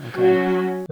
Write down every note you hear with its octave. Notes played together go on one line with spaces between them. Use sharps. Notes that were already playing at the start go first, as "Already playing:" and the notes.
F#3 C#4 F#4